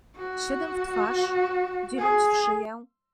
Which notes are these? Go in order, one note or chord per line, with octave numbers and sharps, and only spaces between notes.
F#4
G#4